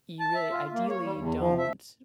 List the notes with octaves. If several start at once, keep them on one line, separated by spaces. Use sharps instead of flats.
A5
E5
F4
A#3
C#5
G3
E2
F3
E5